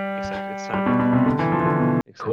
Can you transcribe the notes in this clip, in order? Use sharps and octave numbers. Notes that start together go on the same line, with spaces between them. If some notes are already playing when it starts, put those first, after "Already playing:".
Already playing: G3
G3
B2
B2
C3
D3
E3
F3
E3
D3
B2